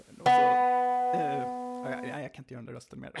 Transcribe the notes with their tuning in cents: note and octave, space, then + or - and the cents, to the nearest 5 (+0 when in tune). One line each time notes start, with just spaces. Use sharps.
B3 +10 B4 +0